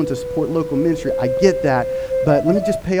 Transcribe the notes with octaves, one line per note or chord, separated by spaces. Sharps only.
B4
B4
C5
C5
E5
E5
D5
E5